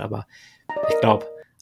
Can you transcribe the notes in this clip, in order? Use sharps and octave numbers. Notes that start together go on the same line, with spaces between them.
A#5
D5
D#5
A#4